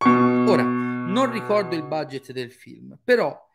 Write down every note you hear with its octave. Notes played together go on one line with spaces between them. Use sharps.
B2 C#6